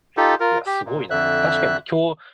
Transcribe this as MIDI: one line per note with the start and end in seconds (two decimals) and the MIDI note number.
0.17 0.35 63
0.17 0.35 65
0.17 0.35 67
0.17 0.35 69
0.40 0.58 65
0.40 0.58 70
0.66 0.82 67
0.85 1.05 46
1.10 1.77 41
1.10 1.77 50
1.10 1.77 76
1.10 1.77 90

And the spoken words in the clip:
い。いや、すごいなと思う。確かにね、共